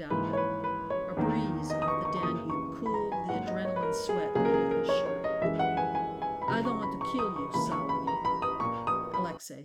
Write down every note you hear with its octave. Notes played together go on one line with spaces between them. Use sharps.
G#2 E3 A#3 B4
C#5
B4
B4
C#5
E2 D#3 A#3
D#5
D#6
C#6
C#6
C#6
F#2 C#3 E3 A#3 D#6
C#6
B5
A#5
G#5
G#2 F#3 A#3 F#5
D#5
C#5
B4
A#4
G#4
C#2 C#3 F#3 A#3 G#4
A#4
G#4
A#4
C#5
C#5
D#5
F#2 E3 G#3 E5
F#5
G#5
G#5
G#5
B5
C#2 C#3 F#3 A#5
C#6
B5
C#6
D#6
C#6
C#2 C#3 E3 A#3 B5
C#6
B5
A#5
B5
D#6
A#2 A#3 C#6
D#6
B5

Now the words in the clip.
out of it. A breeze off the Danube cooled the adrenaline sweat beneath his shirt. I don't want to kill you, Salagi, Alexei